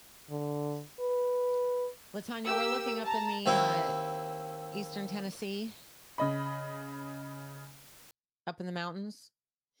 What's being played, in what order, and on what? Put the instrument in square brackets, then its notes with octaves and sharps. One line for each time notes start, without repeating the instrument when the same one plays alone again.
[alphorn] D3
B4
[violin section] A#3 G4 E6
A5 A#5
[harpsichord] D#2 C4 E4
[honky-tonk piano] C#3 D#5 B5